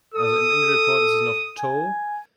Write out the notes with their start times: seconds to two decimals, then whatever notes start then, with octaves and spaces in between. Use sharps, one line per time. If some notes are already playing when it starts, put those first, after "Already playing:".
0.14 A4 D#6
1.58 G#5